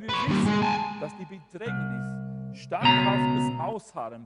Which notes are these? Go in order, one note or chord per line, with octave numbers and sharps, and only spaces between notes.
B4 C#5
D#2 G3
G#3
G#5 A5
C2
C#2 B2 A#5